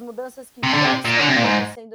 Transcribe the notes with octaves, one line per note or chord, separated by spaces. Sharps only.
C3
D3
C3
A#2
D3
C3
A#2
G#2